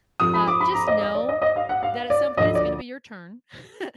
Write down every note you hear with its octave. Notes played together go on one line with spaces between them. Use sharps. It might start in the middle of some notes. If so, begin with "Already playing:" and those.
F2 F3 D#6
B5
D6
B5
A#5
D#5
D#5
D5
D#5
D#5
F5
F#5
F5
D5
D2 D3 F3 D#5
D5